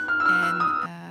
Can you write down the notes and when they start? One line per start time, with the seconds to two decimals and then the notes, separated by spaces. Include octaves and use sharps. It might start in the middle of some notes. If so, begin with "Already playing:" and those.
Already playing: F#6
0.08 F6
0.20 E6
0.25 F6
0.43 E6
0.60 D#6